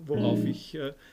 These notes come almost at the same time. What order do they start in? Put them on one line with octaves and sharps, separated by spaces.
A#2 G#3 D4 D#4 F3